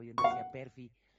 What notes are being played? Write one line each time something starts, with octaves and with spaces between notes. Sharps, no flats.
C#6
F5
F#5